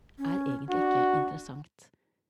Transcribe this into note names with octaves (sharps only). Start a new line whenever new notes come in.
C#4
D4 F#4